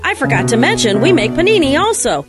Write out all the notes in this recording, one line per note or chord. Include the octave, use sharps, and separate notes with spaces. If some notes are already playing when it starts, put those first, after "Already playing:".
C#3
C3
B2
C3
B2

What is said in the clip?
I forgot to mention we make panini also.